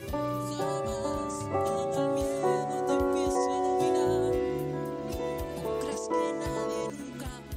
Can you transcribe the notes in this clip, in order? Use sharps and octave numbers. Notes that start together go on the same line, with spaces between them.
D4
G4 C#5 E5
D4
G4 C#5 E5
C#4
F#4 B4
C#4
F#4 B4
E4
B4 E5
E4
B4 E5
A3
E4 B4 D5
A3